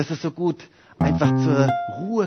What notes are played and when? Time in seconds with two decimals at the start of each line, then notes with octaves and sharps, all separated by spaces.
1.01 E2
1.24 C3
1.68 F5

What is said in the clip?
ist es so gut, einfach zur Ruhe